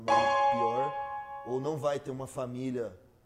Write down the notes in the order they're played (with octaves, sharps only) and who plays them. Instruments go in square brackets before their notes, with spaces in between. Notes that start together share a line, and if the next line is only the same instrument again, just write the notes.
[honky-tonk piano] C#5 G#5 C6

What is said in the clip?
mãe pior, ou não vai ter uma família.